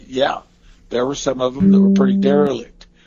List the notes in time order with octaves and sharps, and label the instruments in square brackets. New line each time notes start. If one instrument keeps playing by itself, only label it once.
[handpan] G3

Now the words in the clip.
Yeah, there were some of them that were pretty derelict,